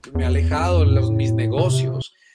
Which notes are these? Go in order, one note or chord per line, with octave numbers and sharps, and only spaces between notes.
E2
F2
A2
C3